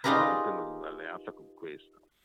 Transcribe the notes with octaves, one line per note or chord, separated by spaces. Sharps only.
D#4 F4 G4 G#4 A#4 B4